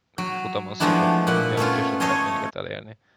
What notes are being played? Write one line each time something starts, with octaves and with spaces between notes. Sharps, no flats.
F#3
F3 G#3 A3 B3 D4 E4
A#2 B4 F#5
A3 B3 C#4 F4
A3 A4 C#5 D#5 G#5 C6